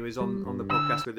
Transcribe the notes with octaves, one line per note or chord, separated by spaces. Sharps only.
G3
G2
D3 E6